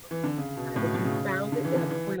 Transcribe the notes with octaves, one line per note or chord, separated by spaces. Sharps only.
E3
D3
C#3
B2
A2
B2
A2
C#3
D3
E3
D3
E3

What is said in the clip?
book time, but you found it in a point